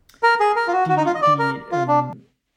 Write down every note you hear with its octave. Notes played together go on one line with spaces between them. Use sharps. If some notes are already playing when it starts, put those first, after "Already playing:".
A#4
G#4
A#4
F4
F#4
F#4
D#4
F4
D#5
D5
A#4
F4
D4